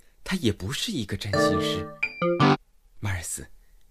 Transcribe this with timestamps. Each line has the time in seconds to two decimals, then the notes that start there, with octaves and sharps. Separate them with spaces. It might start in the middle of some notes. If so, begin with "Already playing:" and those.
1.33 D#3 A3 D5
2.03 D7
2.22 F3
2.40 D3 G3 B3 G4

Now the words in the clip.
他也不是一个占星师。马尔斯，